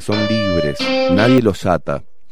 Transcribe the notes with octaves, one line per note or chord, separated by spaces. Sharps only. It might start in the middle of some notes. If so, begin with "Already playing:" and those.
D5
C4
C4